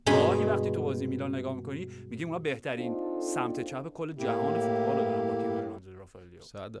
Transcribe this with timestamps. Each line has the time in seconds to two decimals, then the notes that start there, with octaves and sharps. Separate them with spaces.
0.06 G2 B2 G#3 D#4 G#5 B5
2.77 C4 D4 D#4 F4 A4
4.19 A2 A#3 E4 G4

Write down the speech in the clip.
گاهی وقتی تو بازی میلان نگاه می‌کنی میگیم اونا بهترین سمت چپ کل جهان فوتبال رو دارن با تیو هرناندز رافائلیا